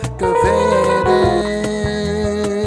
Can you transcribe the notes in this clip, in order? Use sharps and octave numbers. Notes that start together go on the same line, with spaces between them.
A#4
B4
C5
B4
C5
B4
F#4
F4